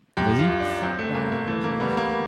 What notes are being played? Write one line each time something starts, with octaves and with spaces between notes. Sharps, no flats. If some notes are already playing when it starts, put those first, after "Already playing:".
F#2 G4
F4
F#2
D4
F#3 C4
A3
G2 A#3
A#3
E3 A3
A#3
G3 B3
A#3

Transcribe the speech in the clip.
Vas-y. Bah, alors, euh,